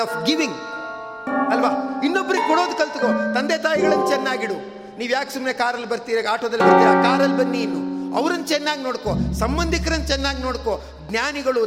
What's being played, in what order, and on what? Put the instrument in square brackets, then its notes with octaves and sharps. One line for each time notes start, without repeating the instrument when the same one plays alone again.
[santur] A3 A#4
F5
[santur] G3 C#4 D5 [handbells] C4
[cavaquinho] A4 A#5 B5
[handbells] A3 C#5 G6
[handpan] G#3 F#4 G4 C5
[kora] F#3 C#4 F#4 G4
[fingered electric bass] C#2 F3 F#3 A#3